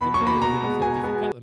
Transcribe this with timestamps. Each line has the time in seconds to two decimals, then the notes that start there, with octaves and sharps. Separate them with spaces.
0.01 B2 B5
0.14 C#6
0.21 A#3
0.27 B5
0.42 B2 A#5
0.62 G#3 B3
0.82 B2 G#5
1.03 G#3 B3